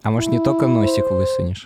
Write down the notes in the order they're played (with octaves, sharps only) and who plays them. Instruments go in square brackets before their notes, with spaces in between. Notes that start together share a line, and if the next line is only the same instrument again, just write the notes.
[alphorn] E4
[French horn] C5